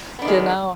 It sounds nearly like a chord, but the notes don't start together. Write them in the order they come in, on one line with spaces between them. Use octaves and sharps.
B3 D4 D#3 G#3